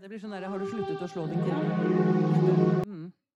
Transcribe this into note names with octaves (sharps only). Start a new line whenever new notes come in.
G4
D#3 F3 G#3 F#4